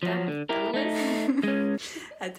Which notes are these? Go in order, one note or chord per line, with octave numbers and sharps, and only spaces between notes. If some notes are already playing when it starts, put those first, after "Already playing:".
F3 F#3
D3
E4 G4 A#4
A3 D#4
G#3 C#4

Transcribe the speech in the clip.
te mit tanulsz? hát